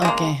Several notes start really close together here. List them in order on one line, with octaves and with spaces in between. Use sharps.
C#3 G#3 A#3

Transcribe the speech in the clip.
OK.